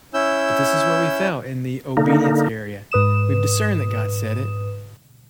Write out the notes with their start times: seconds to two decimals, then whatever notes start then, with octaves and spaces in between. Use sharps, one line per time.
0.14 C#4 E4 E6 G6
1.97 D3 A#3 D#4
2.92 G#2 B4 D#6 E7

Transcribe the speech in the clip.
But this is where we fell in the obedience area. We've discerned that God said it,